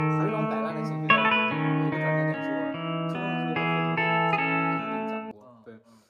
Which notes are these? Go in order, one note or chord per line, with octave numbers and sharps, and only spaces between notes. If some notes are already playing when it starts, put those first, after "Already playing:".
Already playing: D#3 A4
A3
D#3
A3 C#5
B4
A4
B4
D#3 C#4
D#3 D#4
C#4
E3
B3
E3 G#4
E3 A4
G#4
C#4 A4
A3